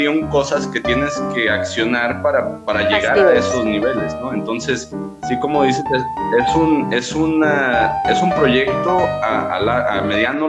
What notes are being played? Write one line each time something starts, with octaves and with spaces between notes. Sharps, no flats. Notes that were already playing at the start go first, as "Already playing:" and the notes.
Already playing: D#5
D2
D3 G3 C4
D2 D5
D3 G3 C4
F#2
D#3 A3
F#2
D#3 A3
F#2 D#5
D#5
D#3 A3
D5
F#2 D5
D#5
D#3 A3 D#5
D5
D#2 D#5
D#3 G3 D4
D#2
D#3 G3 D4
D#2 F#5
D#3 G3 D4 G5
D#2 A5
D#3 G3 D4 A#5
G5
D2 A5
C3 D#3 G3
D2
C3 D#3 G3
D2 G5
A5
G5
C3 D#3 G3 F#5
D5
D2 D#5
C3 D#3 G3 D5
F#5
G1 D#5
G2 D#3 G3 C4
G1
G2 D#3 G3 C4
D5
D#5